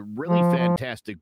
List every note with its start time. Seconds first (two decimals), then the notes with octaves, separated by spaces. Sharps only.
0.28 F3
0.58 F3